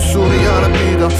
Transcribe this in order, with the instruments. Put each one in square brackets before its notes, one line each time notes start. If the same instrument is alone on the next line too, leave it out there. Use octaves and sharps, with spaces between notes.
[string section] C3 A#3 F4 G#4 B4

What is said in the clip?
souris à la bide